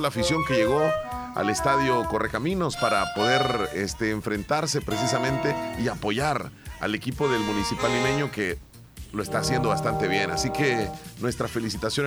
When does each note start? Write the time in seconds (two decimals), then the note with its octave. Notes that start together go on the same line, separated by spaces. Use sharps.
0.15 F3
0.28 C#6
0.49 C5
0.77 D#5
1.04 B3
1.37 F#4
1.57 E4
2.73 F5 F6
3.16 D5 F#5
4.91 B2 E4 F5 A#5 C#7
7.19 A#3
7.78 G#3 C4 D#4
9.24 D#3 G3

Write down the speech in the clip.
la afición que llegó al estadio Correcaminos para poder este, enfrentarse precisamente y apoyar al equipo del Municipal Limeño que lo está haciendo bastante bien. Así que nuestra felicitación